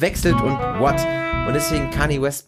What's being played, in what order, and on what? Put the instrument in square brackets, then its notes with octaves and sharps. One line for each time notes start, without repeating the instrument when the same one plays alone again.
[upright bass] E3
C#3
B2
[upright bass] A2 [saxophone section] C#4
[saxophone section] C#4
[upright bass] C#3 [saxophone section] B3
[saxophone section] A3
[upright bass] C#3 [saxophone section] E4
[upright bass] B2
C#3
C#3
B2
C#3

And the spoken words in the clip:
wechselt und what. Und deswegen Kanye West